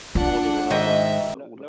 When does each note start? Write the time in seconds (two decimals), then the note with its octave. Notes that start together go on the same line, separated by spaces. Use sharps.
0.15 D4 F4 F#5
0.70 G#2 D#3 D#5 E5